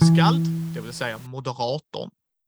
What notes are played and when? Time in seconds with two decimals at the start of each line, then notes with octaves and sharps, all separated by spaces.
0.01 E3